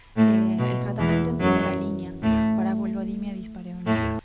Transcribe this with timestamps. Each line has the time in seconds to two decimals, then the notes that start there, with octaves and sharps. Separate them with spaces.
0.17 A2 A3
0.59 B2
0.99 E2 E3
1.40 F#2 F#3
2.22 A2 A3
3.86 A2 A3